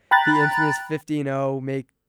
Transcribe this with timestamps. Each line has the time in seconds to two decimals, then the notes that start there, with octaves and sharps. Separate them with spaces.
0.11 G5 A#5 B5 F#6 A6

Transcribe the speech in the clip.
the infamous 15-0, make